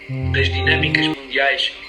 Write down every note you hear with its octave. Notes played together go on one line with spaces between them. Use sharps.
C3
F2
F2
F2 G4
C3
D#3
D#4 G4